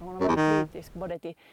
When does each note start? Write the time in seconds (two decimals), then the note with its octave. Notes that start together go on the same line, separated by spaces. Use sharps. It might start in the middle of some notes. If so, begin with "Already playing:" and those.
0.21 F#2
0.28 E2
0.36 D#3